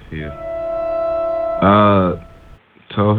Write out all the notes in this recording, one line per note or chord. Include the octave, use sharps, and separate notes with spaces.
D#4 F4 C#5 E5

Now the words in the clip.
hear. Uh, told